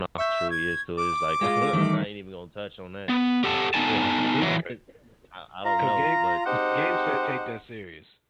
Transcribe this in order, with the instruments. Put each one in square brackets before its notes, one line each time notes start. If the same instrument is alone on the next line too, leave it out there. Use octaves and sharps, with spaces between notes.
[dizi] E5 [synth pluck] C#6 G6
[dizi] G#6
D6
[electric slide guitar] G#3 F4
[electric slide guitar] D#3 A3 [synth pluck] E3 G3
[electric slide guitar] B3
G4 A4 F#5 A5
B3 D#4 A4 G#5 A5
E3 F#3
[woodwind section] F4 A#5
G#3 C4 D#4 G4 C5 F#5